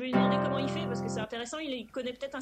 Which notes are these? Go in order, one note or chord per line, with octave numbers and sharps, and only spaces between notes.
F2 C3 G3 C4 D#4